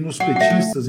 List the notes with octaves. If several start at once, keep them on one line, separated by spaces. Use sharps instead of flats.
F#3 F#5
F#5
A3 E5
F#3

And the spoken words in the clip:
nos petistas